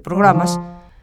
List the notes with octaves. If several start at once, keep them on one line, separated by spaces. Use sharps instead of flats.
G3
C#3
F3